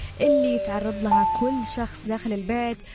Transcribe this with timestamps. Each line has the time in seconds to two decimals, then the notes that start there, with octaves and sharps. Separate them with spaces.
0.23 D5
1.11 A5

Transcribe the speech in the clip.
اللي يتعرض لها كل شخص داخل البيت